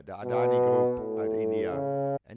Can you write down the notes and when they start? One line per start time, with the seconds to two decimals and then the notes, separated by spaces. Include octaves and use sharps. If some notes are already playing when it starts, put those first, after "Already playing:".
0.24 B2
0.98 A2
1.71 C#3